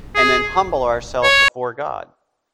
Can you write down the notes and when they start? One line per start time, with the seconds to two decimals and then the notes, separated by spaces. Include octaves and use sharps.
0.15 G#4
1.23 C#5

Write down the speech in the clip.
and then humble ourselves before God.